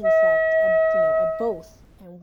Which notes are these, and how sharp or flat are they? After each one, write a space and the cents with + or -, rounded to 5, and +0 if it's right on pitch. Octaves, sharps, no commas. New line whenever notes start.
E5 -45